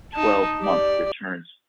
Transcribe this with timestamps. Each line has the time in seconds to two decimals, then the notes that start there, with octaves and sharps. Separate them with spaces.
0.14 D#4 A5
0.59 G4 D5